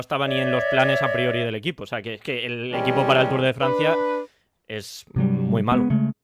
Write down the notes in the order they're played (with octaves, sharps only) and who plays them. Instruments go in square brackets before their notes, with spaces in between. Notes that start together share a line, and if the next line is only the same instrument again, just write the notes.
[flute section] C#5 D5 E5
[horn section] C3 E3 G3 G#3 C#4
D4 B4
[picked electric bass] C3 F#3 G3
G#3 B3
C#3 G#3 A3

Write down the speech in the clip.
estaba ni en los planes a priori del equipo. O sea, que, que el equipo para el Tour de Francia es muy malo